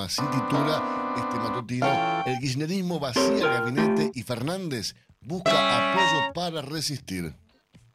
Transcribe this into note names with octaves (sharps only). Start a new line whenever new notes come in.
A3 B3 C4 D4
D#3 A#3 E4
E3 C#4 F4 A4 C#5 F5 G5
C4 G4 A4 A#4 C#5 C6
F4 A#4 G5
A3 F4 G4
G3 C#4 C#5 E5
A#5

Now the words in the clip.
Así titula este matutino: El kirchnerismo vacía el gabinete y Fernández busca apoyo para resistir.